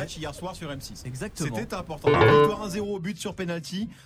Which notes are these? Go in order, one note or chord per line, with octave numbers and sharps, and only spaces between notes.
D3
F2
A2
D3